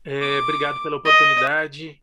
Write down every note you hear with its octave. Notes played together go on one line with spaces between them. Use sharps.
D6
D#5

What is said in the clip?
É, obrigado pela oportunidade.